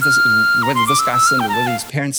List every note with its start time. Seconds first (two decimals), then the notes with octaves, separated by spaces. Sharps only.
0.02 F6
0.63 A#5
0.75 C6
0.87 D6
0.99 E6
1.13 E6
1.27 F6
1.40 G5
1.49 A#5
1.54 A5
1.67 F5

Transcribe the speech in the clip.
this, whether this guy sinned or whether his parents